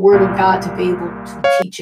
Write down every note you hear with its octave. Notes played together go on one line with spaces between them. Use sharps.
C2 A#2 G3 A#3
C#5 F5